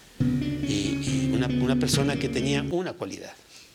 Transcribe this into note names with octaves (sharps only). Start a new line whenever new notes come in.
D2 C#3 B3
D4
C#4
C#4
D2 C#3 C4
B3
D2 C#3 A#3
A#3
A3